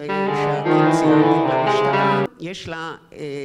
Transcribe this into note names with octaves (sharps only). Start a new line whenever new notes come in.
G3
D3 G#3
D#3 F3
E3
D3 D#3
E3
C3
G#3
C#3
G3